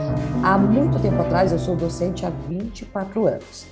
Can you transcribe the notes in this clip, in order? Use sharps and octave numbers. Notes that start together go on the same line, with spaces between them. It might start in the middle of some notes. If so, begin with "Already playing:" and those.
Already playing: D3 D#5
B1
B2
C3
C2
B2 D5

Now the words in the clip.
Há muito tempo atrás, eu sou docente há 24 anos.